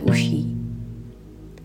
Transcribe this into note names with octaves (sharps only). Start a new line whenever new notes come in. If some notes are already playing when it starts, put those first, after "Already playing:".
A#2 E3 A#3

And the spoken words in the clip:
uší.